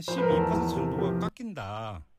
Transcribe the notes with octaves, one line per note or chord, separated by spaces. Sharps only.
F3 C5
B4
A#4
E2
A4
E2
C3
F3 G4